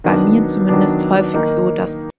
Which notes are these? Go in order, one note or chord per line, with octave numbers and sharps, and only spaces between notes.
D#3 F#3 B3 D4
D#3 F#3 B3 D4
D#3 A#3 D#4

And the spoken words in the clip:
bei mir zumindest häufig so, dass